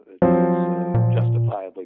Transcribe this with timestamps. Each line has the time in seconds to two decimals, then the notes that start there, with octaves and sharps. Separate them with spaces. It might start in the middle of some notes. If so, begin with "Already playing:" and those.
0.22 F3 F#3 C4
0.94 A#2